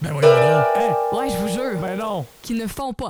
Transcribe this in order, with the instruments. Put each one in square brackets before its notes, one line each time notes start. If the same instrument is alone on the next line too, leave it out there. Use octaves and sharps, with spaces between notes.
[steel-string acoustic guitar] A#4 B4 D5 E5 G5 G#5